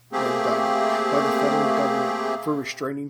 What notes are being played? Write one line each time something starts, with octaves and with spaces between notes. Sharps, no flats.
A3 A#3 C4 G4 G#4